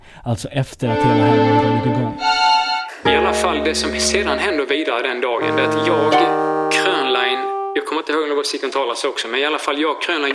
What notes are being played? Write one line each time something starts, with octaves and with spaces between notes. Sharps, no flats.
C4 D4 A4
F#5 A5 F6
D2 G#4 A#4 D#5
A2 D#3
G4 D5 F#5 C6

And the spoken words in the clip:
Alltså efter att hela härvan dragit igång. I alla fall det som sedan händer vidare den dagen, det är att jag, Krönlein, jag kommer inte ihåg något Sikon talas också, men i alla fall jag, Krönlein,